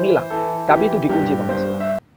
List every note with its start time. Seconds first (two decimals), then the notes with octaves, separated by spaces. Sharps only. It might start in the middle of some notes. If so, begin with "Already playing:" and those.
Already playing: E3 C5
0.30 E3 A4
0.70 E3 G4
1.09 G2 G4
1.49 G2 C5
1.80 E5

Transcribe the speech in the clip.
hilang. Tapi itu dikunci penghasilannya.